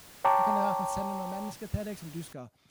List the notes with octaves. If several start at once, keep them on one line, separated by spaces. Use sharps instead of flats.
C#5 G5 A5 A#5 C#6 D6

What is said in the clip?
Da kan det være at han sender noen mennesker til deg som du skal